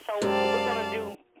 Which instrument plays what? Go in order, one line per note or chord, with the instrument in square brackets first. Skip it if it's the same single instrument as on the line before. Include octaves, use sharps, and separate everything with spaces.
[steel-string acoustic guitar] F#2 [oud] C3 C5 [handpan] G#3 G4 [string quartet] D5 F5 A5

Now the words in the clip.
So we're going to do